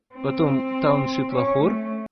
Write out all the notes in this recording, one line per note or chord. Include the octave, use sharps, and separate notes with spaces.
C4
C#4
A3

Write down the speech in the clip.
потом Тауншип Лахор,